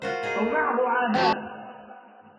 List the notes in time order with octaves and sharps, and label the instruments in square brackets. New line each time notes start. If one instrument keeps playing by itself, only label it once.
[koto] F4 F#4 C5 [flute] A#4
[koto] D#4 G#4 C5
[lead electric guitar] F2 A5 [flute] F#4 [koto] G4